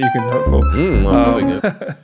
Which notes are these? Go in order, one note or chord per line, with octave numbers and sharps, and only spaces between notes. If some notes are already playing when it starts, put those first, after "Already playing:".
G5
B4
C5
C#2
E6
C7
G#1
C#4
C4
C#4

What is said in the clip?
you can hope for. Mm, I'm loving it.